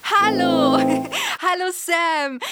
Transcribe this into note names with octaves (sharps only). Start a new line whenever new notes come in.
A2 E3 A3 C4 D#4